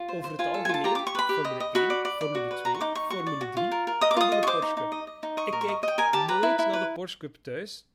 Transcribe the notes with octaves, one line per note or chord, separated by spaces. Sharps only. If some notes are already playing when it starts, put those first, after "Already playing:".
Already playing: F4
C5
C5
F4 G#5
A4
G#5
F4 A5
G4 A#5
D6
G4
C#6
B4 B5
G4
D#5
D#5
F#4 B5
D5
D5
D5
F#4
B4
F#4 A#5
C#6
D#4 D6
D#4 C#6
F#4 C#6
D5
F#4
F4
A#4
A#4
D#5 D#6
D6
F4 D#6
D#5
C#6
C5 D6
D#4
D#4
D#5
D#5
D#4
D#5 C#6
A#4
C#6
D#5
D#5 G5
A#4 G#5
G4 A5
B4 A#5
E4
E4
B4